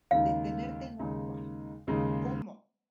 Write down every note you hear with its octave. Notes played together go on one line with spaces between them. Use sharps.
D#2 C#3 G#3 D#4 F5
D#2 C#3 G#3 D#4
D#2 C#3 G#3 D#4